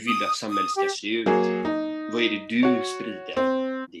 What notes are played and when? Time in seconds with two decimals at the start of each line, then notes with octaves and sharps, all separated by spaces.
0.08 D#6
0.49 D#6
0.76 G4
1.26 F#3 A#3 G#4
1.65 D#4
2.63 F#4 C#5
3.37 C4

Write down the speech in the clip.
vill du att samhället ska se ut? Vad är det du sprider? Det